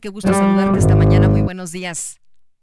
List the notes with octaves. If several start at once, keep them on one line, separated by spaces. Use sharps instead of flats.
G3
G#1